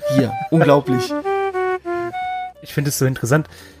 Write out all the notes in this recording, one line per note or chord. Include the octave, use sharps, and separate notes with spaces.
D5
G5
B4
F#4
D4
G4
F#4
F4
F#5